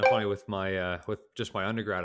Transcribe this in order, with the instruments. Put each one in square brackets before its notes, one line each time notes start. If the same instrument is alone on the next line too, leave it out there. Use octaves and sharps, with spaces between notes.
[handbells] C5 G5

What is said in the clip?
of funny with my uh, with just my undergrad.